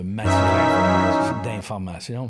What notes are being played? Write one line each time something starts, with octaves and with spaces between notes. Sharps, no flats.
F#2 E3 C#4 D#4 E5 B6